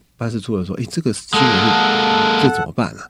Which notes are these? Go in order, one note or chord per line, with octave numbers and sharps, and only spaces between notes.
G#3 A#3 A4 F#5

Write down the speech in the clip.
办事处的说，哎、欸，这个新闻是这、怎么办啊？